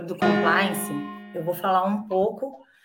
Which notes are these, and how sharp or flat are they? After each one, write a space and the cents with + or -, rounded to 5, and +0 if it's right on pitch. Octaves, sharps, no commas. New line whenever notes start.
G#3 -20 F4 +35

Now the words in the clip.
do compliance, eu vou falar um pouco